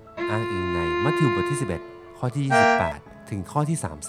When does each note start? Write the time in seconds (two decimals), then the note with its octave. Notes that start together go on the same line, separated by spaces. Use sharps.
0.17 F4
2.51 A#3 E5 G5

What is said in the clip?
อ้างอิงในมัทธิวบทที่ 11 ข้อที่ 28 ถึงข้อที่